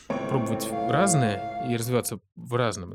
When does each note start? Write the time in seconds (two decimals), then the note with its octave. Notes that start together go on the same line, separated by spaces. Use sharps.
0.10 C#2 A2 C4 C#5 D7
0.73 F5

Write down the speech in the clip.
пробовать разное и развиваться в разном.